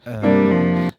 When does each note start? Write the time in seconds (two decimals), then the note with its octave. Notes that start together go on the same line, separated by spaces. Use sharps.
0.23 C3 G3 A#3 D4
0.51 F3